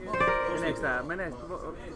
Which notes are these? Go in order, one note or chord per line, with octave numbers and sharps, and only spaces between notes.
C5
D5
A#4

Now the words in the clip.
niin hyvin. Meneekö tää, menee, kuin,